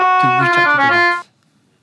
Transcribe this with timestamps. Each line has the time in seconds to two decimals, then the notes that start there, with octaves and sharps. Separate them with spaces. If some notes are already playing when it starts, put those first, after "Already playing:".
Already playing: F#4
0.41 F4
0.53 F4
0.65 D4
0.78 C#4
0.90 F4